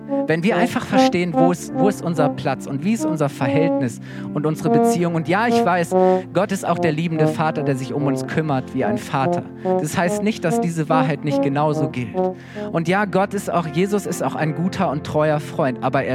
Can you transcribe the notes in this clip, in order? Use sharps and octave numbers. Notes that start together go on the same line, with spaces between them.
C#4
F3
C4
C4
C4
C4
D#4
C#4
A#3
A#3
F#3
F3
D#3
C#3
C3
G#3
F3
F#3
G#3
A#3
C4
C#4
D#3
F#3
G#3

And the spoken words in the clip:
Wenn wir einfach verstehen, wo ist, wo ist unser Platz und wie ist unser Verhältnis und unsere Beziehung. Und ja, ich weiß, Gott ist auch der liebende Vater, der sich um uns kümmert wie ein Vater. Das heißt nicht, dass diese Wahrheit nicht genauso gilt. Und ja, Gott ist auch, Jesus ist auch ein guter und treuer Freund, aber er